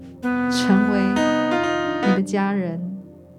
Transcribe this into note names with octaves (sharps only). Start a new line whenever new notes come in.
B3
D#4
F4
D#4
B3